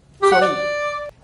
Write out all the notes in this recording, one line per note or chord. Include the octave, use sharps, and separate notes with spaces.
G4
F#5
D5